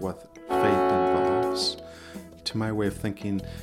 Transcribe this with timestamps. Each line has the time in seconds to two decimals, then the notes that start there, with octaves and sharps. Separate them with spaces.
0.50 A3 C#4 F#4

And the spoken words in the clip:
what faith involves. To my way of thinking,